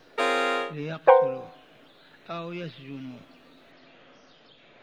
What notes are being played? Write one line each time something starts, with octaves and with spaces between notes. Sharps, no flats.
C4 F4 G#4 A#4 C#5
B4 C5 F#5 G5 A#5 C6